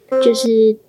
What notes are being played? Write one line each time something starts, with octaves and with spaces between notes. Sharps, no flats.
C4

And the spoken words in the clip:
就是